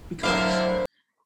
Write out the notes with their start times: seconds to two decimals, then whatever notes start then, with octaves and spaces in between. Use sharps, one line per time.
0.23 D3 F#3 E4 A#4 C5 F5 C6 D6